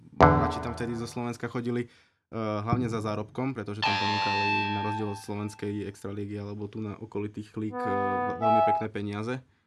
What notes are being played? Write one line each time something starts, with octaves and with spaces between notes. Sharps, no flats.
E2 D3
G5 A5
B3
E5 G#5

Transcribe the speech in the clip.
hráči tam vtedy zo Slovenska chodili uh, hlavne za zárobkom, pretože tam ponúkali na rozdiel od slovenskej extralígy alebo tu na okolitých líg uh, veľmi pekné peniaze.